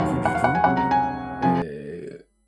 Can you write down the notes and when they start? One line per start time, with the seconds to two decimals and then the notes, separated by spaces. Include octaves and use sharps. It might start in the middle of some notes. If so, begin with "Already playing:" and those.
Already playing: F1 D#2 D#3 F#3 F5
0.25 F#5
0.35 F5
0.44 F#5
0.55 G#5
0.64 C#2 C3 F#3 F#5
0.77 A#5
0.91 G#5
1.42 C3 F3 G#5